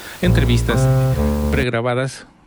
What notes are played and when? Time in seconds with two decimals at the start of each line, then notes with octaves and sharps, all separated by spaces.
0.24 A#1
0.67 C3
1.15 D2